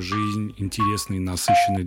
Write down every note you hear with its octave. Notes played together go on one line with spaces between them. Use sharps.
D6
C#6
F5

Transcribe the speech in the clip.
жизнь интересной, насыщенной